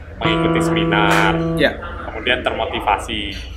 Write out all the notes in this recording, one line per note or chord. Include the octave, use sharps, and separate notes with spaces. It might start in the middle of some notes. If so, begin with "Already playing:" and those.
E3 F4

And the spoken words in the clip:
mengikuti seminar, Ya, kemudian termotivasi.